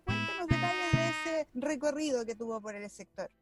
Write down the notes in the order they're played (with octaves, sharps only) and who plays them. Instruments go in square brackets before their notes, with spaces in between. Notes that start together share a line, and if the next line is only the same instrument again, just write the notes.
[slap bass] A2 G#3 B3 [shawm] E4
[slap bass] B2 A3 C#4 [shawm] D#4
[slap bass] B2 A3 C#4